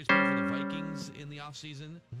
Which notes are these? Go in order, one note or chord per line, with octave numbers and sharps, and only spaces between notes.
G3 C#4 C5